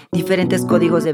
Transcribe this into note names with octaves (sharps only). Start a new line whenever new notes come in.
F#3
B2
A3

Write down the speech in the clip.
diferentes códigos de